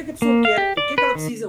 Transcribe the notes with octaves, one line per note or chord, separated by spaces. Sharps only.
A#3
F5
G4
D5
B4
D#3